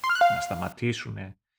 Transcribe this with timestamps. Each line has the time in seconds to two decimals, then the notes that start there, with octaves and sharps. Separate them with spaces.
0.04 C6
0.09 F6
0.15 F#6
0.21 F5